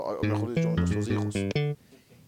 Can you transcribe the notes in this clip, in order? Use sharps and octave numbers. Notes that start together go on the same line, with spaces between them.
G#2
E3
F2
G#2
G#2
G2
D3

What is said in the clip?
o mejor dicho, nuestros hijos.